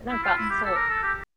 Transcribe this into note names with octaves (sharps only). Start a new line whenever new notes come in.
E4
F4
E4
G4
A4
A#4
A4
G4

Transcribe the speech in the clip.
なんか、そ